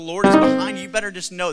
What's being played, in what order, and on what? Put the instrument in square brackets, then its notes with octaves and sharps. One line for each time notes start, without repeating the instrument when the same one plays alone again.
[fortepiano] G3
D#4
C4